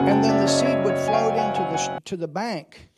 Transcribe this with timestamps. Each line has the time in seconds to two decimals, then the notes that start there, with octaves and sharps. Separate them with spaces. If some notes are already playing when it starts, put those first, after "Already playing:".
Already playing: F#1 F#2 C#3 F#3 A#3 F#5 G#5
0.10 G5 A5
0.29 D5 E5
0.46 C#5 D#5
0.58 E5
0.64 C#5 D#5
0.89 C#5
1.08 G#5
1.13 F5 G5
1.37 F#5 G#5
1.55 F#5 G#5
1.74 F#5 G#5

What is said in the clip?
and then the seed would float into the, to the bank.